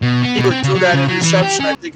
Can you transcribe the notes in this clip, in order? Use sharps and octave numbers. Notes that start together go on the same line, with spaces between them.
B2
B3
B2
C4
C#3
F#3
C#3
F#3
E3
G4
C#4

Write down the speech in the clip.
Herbert threw that interception. I think